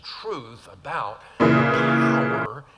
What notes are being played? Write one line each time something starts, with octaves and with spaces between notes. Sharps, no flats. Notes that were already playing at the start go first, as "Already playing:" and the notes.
A#2 C#3 E3